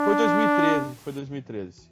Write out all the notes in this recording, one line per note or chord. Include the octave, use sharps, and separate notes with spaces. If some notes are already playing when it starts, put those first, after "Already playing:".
Already playing: D4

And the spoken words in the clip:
Foi 2013, foi 2013.